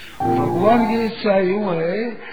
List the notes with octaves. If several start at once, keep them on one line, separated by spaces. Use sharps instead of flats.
C2 A#2 F3 G5
G#5
A5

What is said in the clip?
भगवान की इच्छा यूँ है